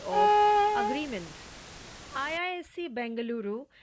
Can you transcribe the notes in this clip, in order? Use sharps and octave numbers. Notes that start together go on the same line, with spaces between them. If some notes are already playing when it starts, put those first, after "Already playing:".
G#4